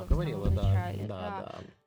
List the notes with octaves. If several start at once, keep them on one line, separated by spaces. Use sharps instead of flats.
D#3
F2
G2